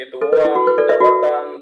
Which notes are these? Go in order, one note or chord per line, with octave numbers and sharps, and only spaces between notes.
A4
B4
E4
F#4
B4
A4 D5
B4 E5
F#4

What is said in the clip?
itu uang, jabatan,